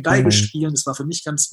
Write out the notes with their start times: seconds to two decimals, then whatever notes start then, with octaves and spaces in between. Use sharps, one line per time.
0.10 C3
0.25 G#2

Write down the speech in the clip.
Geige spielen. Das war für mich ganz